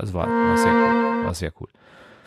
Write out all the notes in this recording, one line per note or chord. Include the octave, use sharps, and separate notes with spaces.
A#3 C5